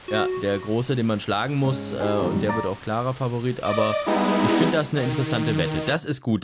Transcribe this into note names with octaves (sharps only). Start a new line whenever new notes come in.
F#4
G#2 C#4
E4 G4 G#4 C5 D#5
F#2 B2 E3 F#3 G3
D5 A#5 D6 A6
D5 D#5 D6
G3 G#3 B3 D#4 E4
D#3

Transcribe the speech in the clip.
ja. der große, den man schlagen muss. Äh, und der wird auch klarer Favorit. Aber ich finde das eine interessante Wette. Das ist gut.